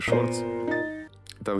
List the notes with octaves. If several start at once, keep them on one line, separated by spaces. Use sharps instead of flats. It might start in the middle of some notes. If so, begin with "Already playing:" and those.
A#2 B3 A#4 C5
D#4 A6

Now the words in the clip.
шортс, там,